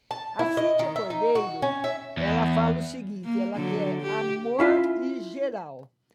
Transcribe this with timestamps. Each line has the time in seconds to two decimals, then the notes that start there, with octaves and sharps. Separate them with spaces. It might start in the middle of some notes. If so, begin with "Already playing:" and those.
0.11 A5
0.39 E4
0.57 D#5
0.79 D#3
0.96 E5
1.10 D#4
1.35 F#4
1.62 C#4
1.84 E5
2.17 E2
3.25 A#3
3.55 D3 F#3
4.02 G4
4.59 C#4 E4 F4 E5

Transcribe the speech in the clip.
A Cíntia Cordeiro, ela fala o seguinte: ela quer amor e geral.